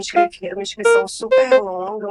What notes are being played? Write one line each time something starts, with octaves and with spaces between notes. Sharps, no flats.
F4
A#4
C5
C5